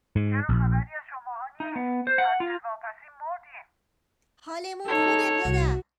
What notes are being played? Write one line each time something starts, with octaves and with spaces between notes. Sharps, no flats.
G#2
A#1
D#4
B3
C5
F#5
F4
D#4 A4 C#5
C2 F#4